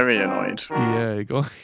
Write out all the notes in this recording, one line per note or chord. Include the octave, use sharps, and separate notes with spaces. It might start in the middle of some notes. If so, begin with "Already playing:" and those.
D#3 F#3 B3 C4
C#2 D#3 D4 D#4 F#4 A#4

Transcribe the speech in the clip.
very annoyed. Yeah, he got.